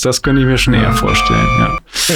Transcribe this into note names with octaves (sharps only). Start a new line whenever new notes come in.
F#1 F6 G6
A3 F5 D#6
C5 D#5 F#5 D6